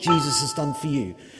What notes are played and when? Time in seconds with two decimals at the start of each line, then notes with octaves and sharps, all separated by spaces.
0.07 A5 E6 G7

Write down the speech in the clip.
Jesus has done for you,